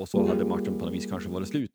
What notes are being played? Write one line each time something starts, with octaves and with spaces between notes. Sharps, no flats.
G3 A#3 F4 G#4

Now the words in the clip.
och så hade matchen på något vis kanske varit slut